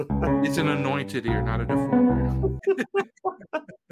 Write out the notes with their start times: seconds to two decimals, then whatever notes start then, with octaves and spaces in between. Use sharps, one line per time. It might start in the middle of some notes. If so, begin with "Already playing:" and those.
0.10 C#2
0.27 C#3
0.58 G2
1.28 B1
1.69 C#3
1.93 B3
2.09 C2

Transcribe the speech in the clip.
it's an anointed ear, not a deformed ear.